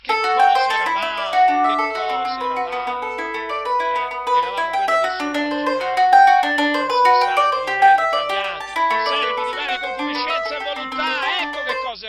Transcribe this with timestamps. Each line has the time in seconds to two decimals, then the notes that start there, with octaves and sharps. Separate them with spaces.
0.09 A4
0.24 F#4
0.40 G5
0.55 C5
0.70 A4
0.86 E4
1.02 E4
1.17 D5
1.33 F#4
1.48 D4
1.64 E5
1.78 A4
1.95 F#4
2.10 C4
2.25 C4
2.41 B4
2.57 F#4
2.73 B3
2.87 B3
3.02 A4
3.18 E4
3.34 A3
3.49 D5
3.65 B4
3.80 E4
3.96 B3
4.11 B3
4.27 B4
4.43 B4
4.57 E4
4.73 G5
4.88 E5
5.04 F#4
5.20 D4
5.34 D4
5.51 C5
5.66 C5
5.81 F#4
5.97 F#4
6.13 G5
6.27 F#4
6.43 D4
6.58 D4
6.74 C5
6.90 B4
7.05 F#4
7.21 G5
7.37 D5
7.52 C5
7.67 G4
7.82 G5
7.98 E5
8.13 D5
8.29 G4
8.44 G4
8.60 A5
8.76 E4
8.90 A3
9.06 D5
9.22 B4
9.37 A4
9.53 F#4
9.68 F#5
9.83 C5
9.99 D4
10.15 B3
10.30 E5
10.45 A4
10.60 G4
10.76 C4
10.92 C4
11.07 C5
11.22 G4
11.39 D4
11.53 D4
11.69 C5